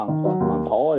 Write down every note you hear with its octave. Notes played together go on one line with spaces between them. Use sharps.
D#3
F#3
D#2